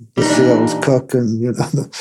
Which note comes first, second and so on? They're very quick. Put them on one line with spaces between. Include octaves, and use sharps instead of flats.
G3 D#4 E3 D4 A#2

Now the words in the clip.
the CO's cook and you know